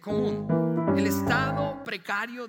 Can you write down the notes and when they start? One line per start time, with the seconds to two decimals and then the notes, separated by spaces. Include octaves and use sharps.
0.10 G#1 G#3
0.49 E3 A#3
0.77 E4
0.87 G2 C#4
1.27 G#1